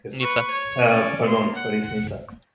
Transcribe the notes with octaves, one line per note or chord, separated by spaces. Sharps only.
B4 C#6
C#5
C#4 D5
A#3 C6
F#5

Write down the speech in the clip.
nica. Uh, pardon, resnica.